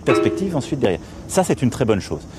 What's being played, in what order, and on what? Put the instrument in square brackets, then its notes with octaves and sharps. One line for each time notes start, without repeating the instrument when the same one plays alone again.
[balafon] E4 F4 G#4 D#5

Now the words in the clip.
perspectives ensuite derrière. Ça, c'est une très bonne chose.